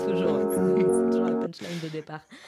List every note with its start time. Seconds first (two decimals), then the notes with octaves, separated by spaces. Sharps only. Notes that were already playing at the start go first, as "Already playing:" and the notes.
Already playing: F#2
0.24 G#3
0.57 F#3
0.88 A#3